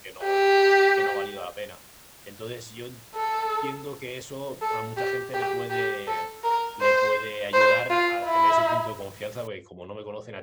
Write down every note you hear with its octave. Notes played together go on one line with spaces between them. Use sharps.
G4
A4
A4
G4
G4
G4
A4
A#4
C5
C5
F4
E4